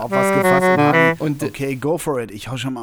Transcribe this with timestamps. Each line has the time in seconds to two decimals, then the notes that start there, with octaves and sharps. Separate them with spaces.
0.11 G3
0.43 F#3
0.60 F#3
0.77 D3
0.93 E3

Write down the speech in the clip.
auch auf was gefasst und Hagi, und, okay, go for it, ich hau schon mal